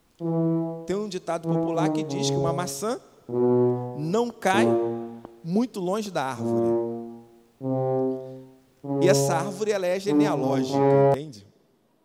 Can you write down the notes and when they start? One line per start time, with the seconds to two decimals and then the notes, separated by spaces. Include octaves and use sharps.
0.21 E3
1.44 E3
1.75 D#3
2.06 C#3
3.30 B2
4.53 A#2
6.38 A#2
7.62 C3
8.85 C#3
10.08 D3
10.40 C3
10.70 C#3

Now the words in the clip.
Tem um ditado popular que diz que uma maçã não cai muito longe da árvore. E essa árvore ela é genealógica, entende?